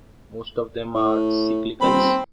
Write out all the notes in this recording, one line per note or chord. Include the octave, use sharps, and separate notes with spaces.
A2
D#1 C4 B5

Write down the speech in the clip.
Most of them are cyclicals,